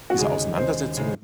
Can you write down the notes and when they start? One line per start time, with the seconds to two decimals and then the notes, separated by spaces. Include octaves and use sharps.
0.10 F#4
0.18 D#2 C#3 G#3 G#4
0.57 C5
0.97 C#3 G#3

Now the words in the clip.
diese Auseinandersetzung mit